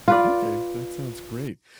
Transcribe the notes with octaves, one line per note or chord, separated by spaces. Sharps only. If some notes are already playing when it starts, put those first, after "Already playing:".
F4 B4 D5